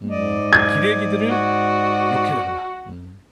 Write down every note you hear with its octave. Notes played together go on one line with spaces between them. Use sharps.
G#2 D5 D#5
G#6
F#4